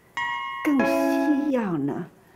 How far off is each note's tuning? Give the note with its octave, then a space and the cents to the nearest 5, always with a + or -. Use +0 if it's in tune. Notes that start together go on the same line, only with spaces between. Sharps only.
A#5 +45 C#6 -45
C#4 -15 E4 +15 G#5 +15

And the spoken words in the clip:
更需要呢，